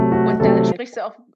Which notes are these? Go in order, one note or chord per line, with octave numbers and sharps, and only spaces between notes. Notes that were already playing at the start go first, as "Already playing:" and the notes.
Already playing: C3 F#3 A3
F#4
C3 F#3 A3 A4